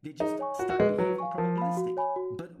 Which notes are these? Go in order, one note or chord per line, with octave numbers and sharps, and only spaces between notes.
D#4 G#4
C#5 G#5 C#6
F4 F#4
F#4
G#3 G#4 B4 D#5
F#3 B4
F5 G#5 C#6
F3 A#4
F5 B5
F#4
C#5 G#5 B5
F#4